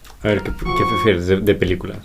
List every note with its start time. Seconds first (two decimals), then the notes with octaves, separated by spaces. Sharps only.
0.28 A#4
0.66 F3 F#4 C#6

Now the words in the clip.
A ver, ¿qué, qué prefieres de, de películas?